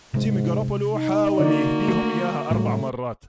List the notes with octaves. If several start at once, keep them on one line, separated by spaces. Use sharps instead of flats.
G#2 C3 G#3
D#4
D3 A#3 F#4 D5
A3
D2 A2 C#3 F#3 G3 A3